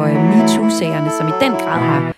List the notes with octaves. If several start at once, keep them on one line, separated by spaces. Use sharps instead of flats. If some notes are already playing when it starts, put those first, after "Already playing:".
Already playing: E3 A3
F#3
E4
E4
E4
A4
F#3
E4
B2 E3 B3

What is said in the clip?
øh, MeToo-sagerne, som i den grad har